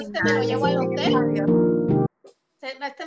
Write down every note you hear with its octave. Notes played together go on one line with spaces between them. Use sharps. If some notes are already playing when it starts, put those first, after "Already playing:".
A#2 G#3 D#4 A#4
F3 C4 G4 C5
D#3 A#3 D4 G4 A#4
F3 A#3 D#4 A#4
C3 D#3 G#3 D#4 G4